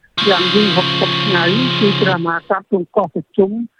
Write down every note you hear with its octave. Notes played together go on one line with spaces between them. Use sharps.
C#3 F3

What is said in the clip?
យ៉ាងយូរ 60ថ្ងៃ គឺព្រះមហាក្សត្រទ្រង់កោះប្រជុំ